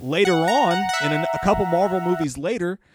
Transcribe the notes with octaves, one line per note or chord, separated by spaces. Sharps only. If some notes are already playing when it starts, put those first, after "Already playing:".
F#5
A#5
F#5
F#5
E5